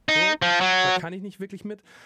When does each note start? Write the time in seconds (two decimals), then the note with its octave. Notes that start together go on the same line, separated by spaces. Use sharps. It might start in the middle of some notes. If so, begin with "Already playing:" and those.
0.09 D#4
0.42 F3
0.61 F#3